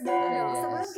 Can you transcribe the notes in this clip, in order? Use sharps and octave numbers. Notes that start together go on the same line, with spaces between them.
F4 C5 F#5 B5